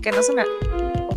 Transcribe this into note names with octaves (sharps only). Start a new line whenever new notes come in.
B4
G#4
F4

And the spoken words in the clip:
que no se me o